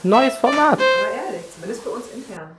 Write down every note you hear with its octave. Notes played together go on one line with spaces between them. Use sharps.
E5
D5
C5